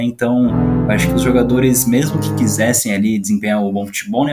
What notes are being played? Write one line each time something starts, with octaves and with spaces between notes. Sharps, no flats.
B1 E2 B2 D3 E3 B3
B1 D3 F3 C4
C3
G#2 D3 D#3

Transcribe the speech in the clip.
Então, acho que os jogadores, mesmo que quisessem ali desempenhar o bom futebol, né?